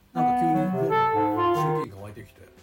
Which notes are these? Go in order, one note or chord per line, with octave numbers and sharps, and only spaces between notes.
B3
F#3
C3
A4
G#2
F4
D#3